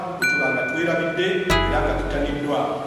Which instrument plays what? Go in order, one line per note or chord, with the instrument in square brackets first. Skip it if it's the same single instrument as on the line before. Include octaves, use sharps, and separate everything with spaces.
[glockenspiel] F#6 D7
[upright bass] F#1 [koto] E4 G#4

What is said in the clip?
bwetuba nga twerabidde era nga tutaniddwa